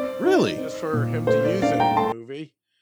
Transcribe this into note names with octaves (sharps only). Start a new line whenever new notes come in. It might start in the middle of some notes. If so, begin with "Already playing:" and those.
Already playing: C4 D5
D#4
C4
A#2
A3 C5
D5
D4 D5 F5
G5 A#5
A3 A5 C6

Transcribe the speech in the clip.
Really? just for him to use it in the movie.